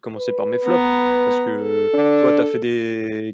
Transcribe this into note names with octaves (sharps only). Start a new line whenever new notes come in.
B4
B3 A#5
A4
D4